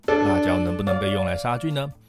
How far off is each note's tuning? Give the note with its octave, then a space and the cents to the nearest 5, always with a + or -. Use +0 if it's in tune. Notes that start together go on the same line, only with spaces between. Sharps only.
D4 +0 A4 -20
D5 -25 F5 +5